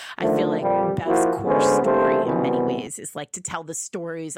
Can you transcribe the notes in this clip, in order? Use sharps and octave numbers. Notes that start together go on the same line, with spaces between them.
D3 D#3 F3 A3
F2 A#2 G3
F3 A#3 E4 F#4
D2 D3 G#3 B3 C#4 C5
E2 G2 C3 A3 A#3 C5
C2 F#2 B2 E3 B3